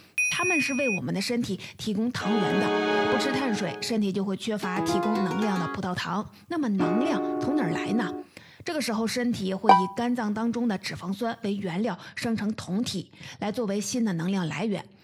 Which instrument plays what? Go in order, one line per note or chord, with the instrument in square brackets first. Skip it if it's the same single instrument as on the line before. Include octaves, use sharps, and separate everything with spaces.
[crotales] D#7
[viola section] F#3 A3 D#4 G#4 F#5 G#5
[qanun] G#4
E3
F4
B4
F#4
A#4
G#4
C#4
[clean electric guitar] D4 F4 F#4 G#4 D#5
[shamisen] G5 B5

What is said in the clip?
它们是为我们的身体提供糖原的。不吃碳水，身体就会缺乏提供能量的葡萄糖。那么能量从哪儿来呢？这个时候，身体会以肝脏当中的脂肪酸为原料，生成酮体，来作为新的能量来源。